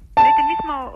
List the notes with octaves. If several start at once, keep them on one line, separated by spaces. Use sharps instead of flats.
A5